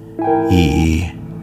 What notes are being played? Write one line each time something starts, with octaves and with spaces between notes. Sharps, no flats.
E4 A#4 G5 G#5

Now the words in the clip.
Y